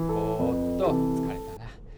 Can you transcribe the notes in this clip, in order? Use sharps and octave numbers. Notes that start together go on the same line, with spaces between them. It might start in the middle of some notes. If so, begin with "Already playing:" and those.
Already playing: E3
A4
F2 B4
G4
C3 E3 A4